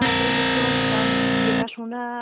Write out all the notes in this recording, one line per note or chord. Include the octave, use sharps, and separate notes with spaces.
C4 A#4